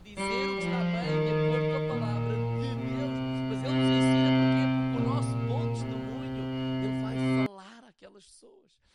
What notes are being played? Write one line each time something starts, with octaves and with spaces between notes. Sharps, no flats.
G3
F3
D#3
A#2
C3
C3
A#2
C3
C3